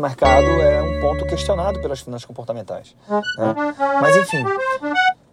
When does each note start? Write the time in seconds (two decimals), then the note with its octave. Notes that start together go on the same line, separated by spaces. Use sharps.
0.24 D2 C#5 B6
3.10 G#3
3.23 F#6
3.39 A2
3.56 D4
3.79 C#4
4.03 C#5
4.30 A5
4.45 G4
4.58 C5
4.83 D4
4.94 F#5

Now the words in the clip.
mercado é um ponto questionado pelas finanças comportamentais. Né? Mas, enfim,